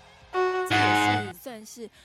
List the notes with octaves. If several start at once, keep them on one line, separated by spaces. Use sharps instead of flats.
F#4
G#2 F#5